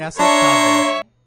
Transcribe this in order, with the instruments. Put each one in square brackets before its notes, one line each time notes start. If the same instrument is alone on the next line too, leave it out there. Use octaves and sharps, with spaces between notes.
[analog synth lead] D4 [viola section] C#5 [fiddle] E5 C#6 [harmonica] A#5 C6